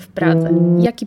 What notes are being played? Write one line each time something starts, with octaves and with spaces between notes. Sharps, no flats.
E3
F3